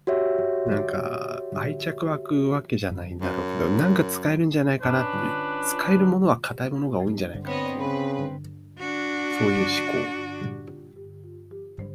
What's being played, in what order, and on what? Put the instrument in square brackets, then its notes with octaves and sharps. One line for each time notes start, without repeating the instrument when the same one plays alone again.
[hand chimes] F#4 G4 C#5 E5
[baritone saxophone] F#2
[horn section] C#4 D4 B4
[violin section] B3 C#5 D#5 [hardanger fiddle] C4
[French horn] C#3 [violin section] B4
[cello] D4 F#4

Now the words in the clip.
なんか愛着湧くわけじゃないんだろうけど、なんか使えるんじゃないかなっていう。使えるものは硬いものが多いんじゃないかっていうね。そういう思考。